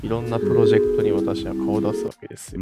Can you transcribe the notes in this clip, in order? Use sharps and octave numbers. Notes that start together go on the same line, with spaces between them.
B3 D#4 F#4 A4
G#4
G4
G#4
B3 D#4 F#4 G#4
G3 C4 E4
G3 C4 E4
G#4
A#3 D#4 F#4 A4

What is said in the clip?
いろんなプロジェクトに私は顔を出すわけですよ。